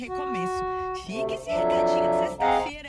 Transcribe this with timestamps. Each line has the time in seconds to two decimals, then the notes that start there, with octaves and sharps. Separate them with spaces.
0.07 F#4
1.07 D2 C3 A3
1.48 F2 F3 F#3 D4 E5
2.40 C4 G#4 D#5 F5 F#5 A#5